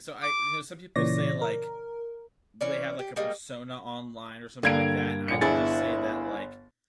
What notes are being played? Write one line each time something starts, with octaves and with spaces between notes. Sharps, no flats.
D6
A#2 C#3 E3 C#5 D5 A#6
A#4
E3 C#4 D5
G4
G3 G#3 A#3
G2 D3 A#3 G#6 D7
A#1 C#7
G1 B3 D4 E4 G#4 A6